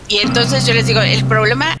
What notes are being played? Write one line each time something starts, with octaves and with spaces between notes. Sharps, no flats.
C3 F#3 G3 A#3 C4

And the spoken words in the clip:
Y entonces yo les digo, el problema